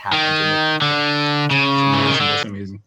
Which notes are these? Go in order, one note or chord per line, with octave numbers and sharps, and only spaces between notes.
D#3
D3
C#3
E3
D#3
D3